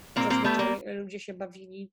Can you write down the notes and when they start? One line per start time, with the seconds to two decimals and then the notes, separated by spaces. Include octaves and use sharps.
0.16 A#2 A#3 C4
0.30 A#3 C4
0.44 G3 A3 B3
0.59 A#3